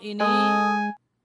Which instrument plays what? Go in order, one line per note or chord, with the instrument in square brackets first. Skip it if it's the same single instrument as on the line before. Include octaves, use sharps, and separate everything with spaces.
[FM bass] G#3 [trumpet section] A4 D#5 D#6 [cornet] G#5